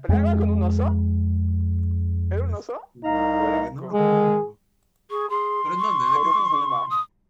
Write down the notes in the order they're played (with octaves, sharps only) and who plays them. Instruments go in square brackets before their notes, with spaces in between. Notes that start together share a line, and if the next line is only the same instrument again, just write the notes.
[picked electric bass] F2 G#3
[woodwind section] C2 F5 A#5 [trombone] D#4
[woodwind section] D3 D#3 G#3 [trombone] G#4
[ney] G#4 [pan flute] C#6
[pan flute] G#4 [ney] C6
[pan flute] C#6
D#6